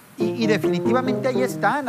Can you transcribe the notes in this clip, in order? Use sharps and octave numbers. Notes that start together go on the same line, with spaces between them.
A#2 F3 F4
D#3 D#4
F3 F4
A#2 A#3
C3 G#3
G3
D#3